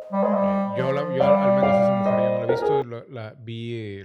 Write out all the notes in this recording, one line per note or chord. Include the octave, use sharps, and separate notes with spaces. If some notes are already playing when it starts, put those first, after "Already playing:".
Already playing: C5 D#5
G3
G#3
G3
F3
G3 D5 F5
D5 F5
C5 D#5
A#4
G#4